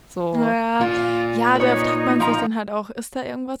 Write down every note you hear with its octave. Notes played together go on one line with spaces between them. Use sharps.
A#2 F4
D#4 B4 C#5
F3 A#5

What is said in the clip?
So. Ja, ja, da fragt man sich dann halt auch, ist da irgendwas?